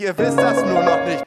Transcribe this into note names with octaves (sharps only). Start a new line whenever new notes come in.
C#3 A#3 D#4 D#5
C#5
C#5
D#5
F5
C#5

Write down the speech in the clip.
Ihr wisst das nur noch nicht.